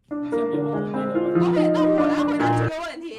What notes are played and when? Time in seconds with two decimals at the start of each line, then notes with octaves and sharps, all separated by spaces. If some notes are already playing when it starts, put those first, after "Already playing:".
0.11 D4
0.32 A#3
0.53 D3
0.73 G#3
0.94 C4
1.15 F4
1.35 F3
1.56 D#4
1.78 D#4
1.98 D4
2.19 D4
2.39 A#2